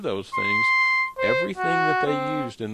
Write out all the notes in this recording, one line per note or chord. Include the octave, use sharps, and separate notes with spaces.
C6
C5
F#4
C4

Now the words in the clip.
those things, everything that they used in